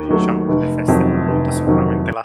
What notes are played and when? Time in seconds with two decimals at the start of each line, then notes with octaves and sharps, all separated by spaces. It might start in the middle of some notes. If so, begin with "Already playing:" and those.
Already playing: D#2
0.09 D#3 F#3 A3
0.48 F1
0.88 F2 C3 D#3 F#3
1.28 F1
1.67 F2 C3 D#3 F#3